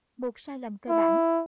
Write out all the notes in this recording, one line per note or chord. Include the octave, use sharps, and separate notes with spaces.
E4